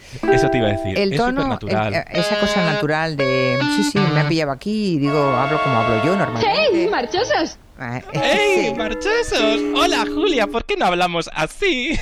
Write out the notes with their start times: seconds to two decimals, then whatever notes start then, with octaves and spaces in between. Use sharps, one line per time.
0.23 E4 G4
2.15 G#4 D#5
3.20 C#5
3.61 D4
3.96 D3
5.06 D#4 A4 C#5 E5 F5 C#6
8.16 D#4 C#5 G#5
8.77 D#4 B4
9.11 D#5 A6
9.38 D4 E4 G#4